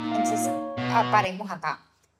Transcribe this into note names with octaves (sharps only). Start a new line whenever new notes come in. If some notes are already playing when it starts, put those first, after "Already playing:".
Already playing: A#2 D#4
F5
C#5
B2 B3